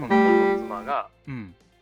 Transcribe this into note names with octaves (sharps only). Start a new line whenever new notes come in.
G3 A3
F4